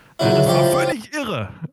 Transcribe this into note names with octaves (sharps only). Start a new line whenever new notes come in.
C#2 F#3 E4
F3 G4